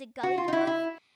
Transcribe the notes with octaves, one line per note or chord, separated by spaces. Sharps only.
F#4
F4
D#4
E4
E4